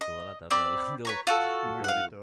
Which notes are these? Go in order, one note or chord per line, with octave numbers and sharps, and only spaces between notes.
D#5
C4 D5 B5
B4 C#5 A#5
F4 F#4 A4
F5 F#5